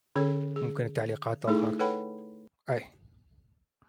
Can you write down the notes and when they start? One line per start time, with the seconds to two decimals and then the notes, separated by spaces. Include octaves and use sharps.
0.16 D3 C#4 G#4 A4 C#5
0.56 G#4
1.48 A3 D#4 E4 G#4 A4
1.79 A4 B4 C#5 F#5 G5 B5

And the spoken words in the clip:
ممكن التعليقات تظهر. أي.